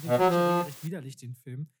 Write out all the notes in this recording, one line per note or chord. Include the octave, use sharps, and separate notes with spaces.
B2
F#3
F3